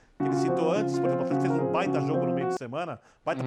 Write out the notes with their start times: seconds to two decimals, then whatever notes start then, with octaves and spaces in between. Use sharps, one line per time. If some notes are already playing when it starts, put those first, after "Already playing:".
0.20 C#3 F#4
0.29 F4
0.37 F#4
0.48 F3 C4
0.75 C#3 F4
0.94 F4
1.03 F3 C4
1.31 C#3 F#4
1.50 A#4
1.58 F3 C4 G#4
1.86 C#3 F#4
2.14 F3 C4
2.41 F#4